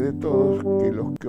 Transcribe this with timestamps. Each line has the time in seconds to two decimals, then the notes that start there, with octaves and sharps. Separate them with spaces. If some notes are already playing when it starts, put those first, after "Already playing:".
Already playing: G2 E3 B3 D4
0.30 G3
0.64 G3
1.00 C#3 F#3 B3 D4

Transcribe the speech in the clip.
de Todos que los que